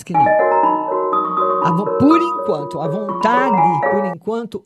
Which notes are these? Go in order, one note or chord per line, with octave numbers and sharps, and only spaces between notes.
D#4 G#5
D#5
F#4 A#4 C#5 F#5
A#5
D#4 B5
F#4 A#4 C#5
D#4 D#6
C#6
F#4 A#4 C#5 D#6
C#6
D#4 B5
F#4 A#4 C#5
F4 D#6
G#4 C#5
F4
G#4 C#5
F4 C#6
B5
G#4 C#5 B5
A#5
F#5
F4 G#5
G#4 C#5 F5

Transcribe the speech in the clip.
que não. A, por enquanto, a vontade, por enquanto,